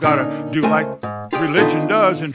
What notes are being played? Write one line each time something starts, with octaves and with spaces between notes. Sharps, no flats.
A#2 D3 C#4 D#4
C#2 A3 A#4 C5 G#5
G#2
F4 G4 G#4 C#5 D5
D#3 B3 D4 D#4 F4 A4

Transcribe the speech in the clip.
got to do like religion does and